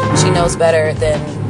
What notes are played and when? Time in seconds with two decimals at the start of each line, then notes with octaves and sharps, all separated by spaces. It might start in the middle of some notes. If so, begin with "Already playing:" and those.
Already playing: C5
0.10 D#2 D3 F#3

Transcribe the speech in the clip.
she knows better than,